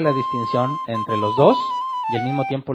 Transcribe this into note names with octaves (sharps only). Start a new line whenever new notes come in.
C6
C6
C6
B5
A5
B5
C6
B5
C6
B5
A5
F#5
G5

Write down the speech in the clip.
la distinción entre los dos y al mismo tiempo